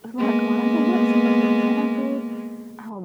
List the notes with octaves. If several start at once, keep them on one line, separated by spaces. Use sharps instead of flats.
G#3 A#3 B3